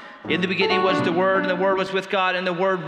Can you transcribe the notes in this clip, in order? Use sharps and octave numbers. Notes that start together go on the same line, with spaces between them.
A2 F#3
A4
F#4
D4
B2 F#3
D4
F#3